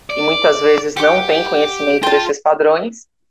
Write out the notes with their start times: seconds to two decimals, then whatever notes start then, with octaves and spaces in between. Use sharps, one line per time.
0.10 D5
0.97 G4 F#5 G5 D6
2.03 F4 G5 A5 C6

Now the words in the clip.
e muitas vezes não tem conhecimento desses padrões,